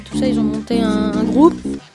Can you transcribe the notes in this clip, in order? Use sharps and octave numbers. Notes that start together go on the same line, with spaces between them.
D2
C2
B1
C#2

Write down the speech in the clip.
tout ça, ils ont monté un, groupe.